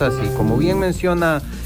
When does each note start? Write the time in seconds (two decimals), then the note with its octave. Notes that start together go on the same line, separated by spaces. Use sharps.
0.06 C3 G4
0.39 D#3 A3